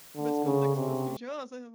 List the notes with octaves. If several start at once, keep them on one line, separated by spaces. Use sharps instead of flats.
D3
C#3
C3